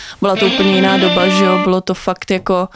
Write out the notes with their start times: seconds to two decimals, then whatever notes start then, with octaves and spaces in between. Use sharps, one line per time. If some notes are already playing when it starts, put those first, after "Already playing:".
0.36 A3
0.43 A#3
0.50 C4
0.57 D4
0.73 C4
0.88 C4
0.99 E4
1.04 D4
1.19 D4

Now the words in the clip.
byla to úplně jiná doba, že jo, bylo to fakt jako...